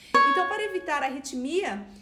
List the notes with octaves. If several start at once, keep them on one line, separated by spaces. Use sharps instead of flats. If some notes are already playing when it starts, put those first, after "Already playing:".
C#5